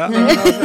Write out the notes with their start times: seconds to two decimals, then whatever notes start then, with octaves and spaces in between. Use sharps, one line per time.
0.15 A#3 D#5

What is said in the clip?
Ja. mening over.